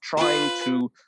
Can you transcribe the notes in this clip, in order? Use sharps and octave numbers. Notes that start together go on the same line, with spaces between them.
F4 B4 C5